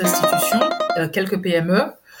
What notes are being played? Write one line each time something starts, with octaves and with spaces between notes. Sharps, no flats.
F3 C4 D#4 D#5
F5
D#5
F5
D#5
F5
D#5
F5
D#5
F5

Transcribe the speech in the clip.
institutions, euh, quelques PME,